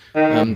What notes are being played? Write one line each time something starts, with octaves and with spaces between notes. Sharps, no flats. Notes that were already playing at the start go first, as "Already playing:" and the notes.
D#3